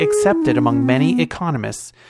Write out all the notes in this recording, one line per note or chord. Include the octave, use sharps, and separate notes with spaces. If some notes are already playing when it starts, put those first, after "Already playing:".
Already playing: G#4
E4
D#4
D4
C#4
C4
C4
B3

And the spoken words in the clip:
accepted among many economists